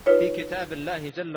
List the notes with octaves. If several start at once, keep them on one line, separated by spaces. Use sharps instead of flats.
D#4 F4 B4 C#5